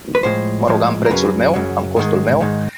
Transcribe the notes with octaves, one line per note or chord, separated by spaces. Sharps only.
B4
A2 F3 G#3 C5
A2 F3 G#3
A#4
F#2 C#3 F#3 B4
F#2 C#3 F#3
G#2 D#3 G#3
G#2 D#3 G#3